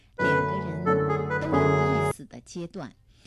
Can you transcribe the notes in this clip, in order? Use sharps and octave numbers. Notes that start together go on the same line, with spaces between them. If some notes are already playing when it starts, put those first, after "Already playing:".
F#2 D3 A3 C#4 B4
F#2 D3 A3 C#4 A4
G#4
B4
F#2 D3 A3 C#4 G#4